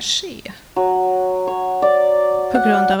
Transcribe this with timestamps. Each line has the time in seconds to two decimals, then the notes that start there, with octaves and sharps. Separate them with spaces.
0.76 F#3
1.47 C#5
1.82 D5
2.55 F#5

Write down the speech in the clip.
ske. på grund av